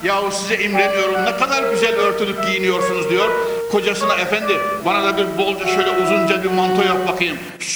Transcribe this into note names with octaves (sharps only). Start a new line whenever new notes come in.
D5 G5
F#5
A#4 E5
D5
A#4 E5
C#5
B4
C#5
D5
E4
F#4 E5
E4
F#4